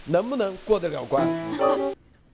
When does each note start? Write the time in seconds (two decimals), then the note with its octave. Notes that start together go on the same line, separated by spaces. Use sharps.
1.18 E3 E4
1.39 A2
1.59 C#4 G4 A4 C#5 D5 D#6
1.76 C#4 G4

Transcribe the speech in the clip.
能不能过得了关？